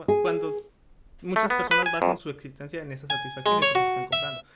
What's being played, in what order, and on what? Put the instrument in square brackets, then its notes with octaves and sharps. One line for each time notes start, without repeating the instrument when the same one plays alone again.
[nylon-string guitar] G#4
[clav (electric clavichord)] A3
B3
B4
G#5
F2
[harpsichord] G#5
G#3
C#5
F#4
E5